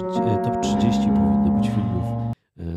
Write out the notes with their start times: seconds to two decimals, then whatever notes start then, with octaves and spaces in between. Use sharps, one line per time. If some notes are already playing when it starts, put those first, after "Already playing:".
Already playing: F#3
0.15 A#3
0.62 C#2
1.09 C#2
1.54 A#2
2.02 A#2